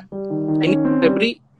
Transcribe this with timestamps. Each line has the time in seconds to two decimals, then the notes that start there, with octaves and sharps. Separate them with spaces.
0.12 G3
0.30 D#3
0.48 D#3
0.67 C#4
0.85 C4
1.04 G3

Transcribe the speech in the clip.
ini Febri